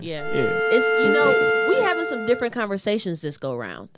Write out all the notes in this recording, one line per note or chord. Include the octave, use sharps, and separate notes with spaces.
A4 F5